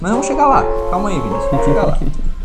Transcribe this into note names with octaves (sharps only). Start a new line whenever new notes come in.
G3 C#5
D#5 A#5 D#6
F4 A4 G#5 A5
C#4 E6
C5 C#5 G#5 A#5
A#4 F5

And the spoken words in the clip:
Mas vamos chegar lá. Calma aí, Vinícius. Vamos chegar lá.